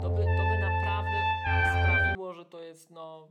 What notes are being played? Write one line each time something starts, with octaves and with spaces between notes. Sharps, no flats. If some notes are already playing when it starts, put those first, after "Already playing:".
Already playing: F2
A5
A5
A5
F2 G5
F2
E2